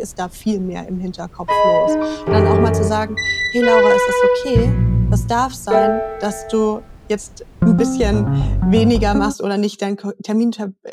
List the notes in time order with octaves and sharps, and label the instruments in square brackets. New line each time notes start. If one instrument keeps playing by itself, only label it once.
[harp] G#4 D#5 [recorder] B5
[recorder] D#4
[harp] D6
[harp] A1 F#2 [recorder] G4
[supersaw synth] B6
B4
[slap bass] A#1 A2 E3 F#3
[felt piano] A4 E5 G5
[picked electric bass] F3
C4
A#1
A2
C#3
G1
F#3
G#2
G#1
C#4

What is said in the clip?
ist da viel mehr im Hinterkopf los. Und dann auch mal zu sagen, hey Laura, ist das okay? Das darf sein, dass du jetzt ein bisschen weniger machst oder nicht deinen Terminplan